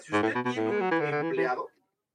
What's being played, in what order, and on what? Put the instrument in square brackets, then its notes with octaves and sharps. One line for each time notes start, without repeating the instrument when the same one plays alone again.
[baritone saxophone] G#2
A2
B2
B2
A2
G#3
F#3
E3
D3
D3
E3
E3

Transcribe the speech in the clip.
Si usted tiene un empleado,